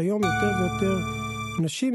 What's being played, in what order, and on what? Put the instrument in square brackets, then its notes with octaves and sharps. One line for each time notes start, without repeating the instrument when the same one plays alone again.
[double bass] C#2 A3 [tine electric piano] A2 [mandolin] F#5 [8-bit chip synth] D6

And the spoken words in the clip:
היום יותר ויותר נשים